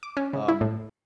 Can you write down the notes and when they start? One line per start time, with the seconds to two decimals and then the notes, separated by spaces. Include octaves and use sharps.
0.03 D6
0.17 C#4
0.33 C#3
0.48 E4
0.61 A2